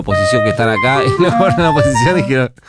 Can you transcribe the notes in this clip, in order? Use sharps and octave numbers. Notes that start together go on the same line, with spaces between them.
D#5
A4
C6
G4
F4
A#3
A#3
A5
D5
A#5
G3